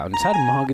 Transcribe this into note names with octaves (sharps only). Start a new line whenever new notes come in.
A#5
G#5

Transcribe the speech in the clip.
अनुसार महँगी